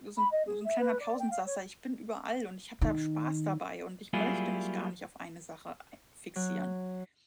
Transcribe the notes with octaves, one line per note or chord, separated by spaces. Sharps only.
B5
D#5
G#4
E5
B4
D5
G5
F5
C#5
D#3
F#3 G3 A#3 E4 F4 G#4
F#3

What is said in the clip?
so ein, so ein kleiner Tausendsasser. Ich bin überall und ich habe da Spaß dabei und ich möchte mich gar nicht auf eine Sache fixieren.